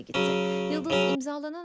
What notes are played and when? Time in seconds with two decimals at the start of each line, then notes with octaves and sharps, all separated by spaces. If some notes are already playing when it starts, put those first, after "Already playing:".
0.14 C#3 F#3 C#4
0.90 C#3 F#3 C#4